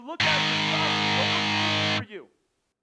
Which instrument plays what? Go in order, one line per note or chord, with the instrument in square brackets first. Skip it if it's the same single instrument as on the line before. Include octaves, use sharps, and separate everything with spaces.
[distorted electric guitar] G#2 D#3